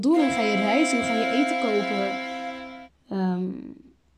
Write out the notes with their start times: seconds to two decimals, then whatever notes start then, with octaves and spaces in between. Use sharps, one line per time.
0.14 C4 E4 F5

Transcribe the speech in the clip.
doen? Hoe ga je reizen? Hoe ga je eten kopen? Um,